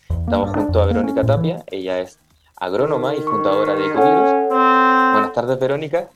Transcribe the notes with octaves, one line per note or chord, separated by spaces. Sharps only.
E2
A#3
G2
D4
F2
A#3
C#4
A2
E3
D#3
C#6
C#4 A4 C#5 F#5
C4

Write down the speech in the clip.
Estamos junto a Verónica Tapia, ella es agrónoma y fundadora de Ecovirus. Buenas tardes, Verónica.